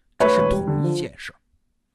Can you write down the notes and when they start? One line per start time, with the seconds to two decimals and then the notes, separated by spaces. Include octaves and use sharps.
0.20 D2 B4 C#5
0.37 E1
0.52 G3
0.67 D3
0.84 F3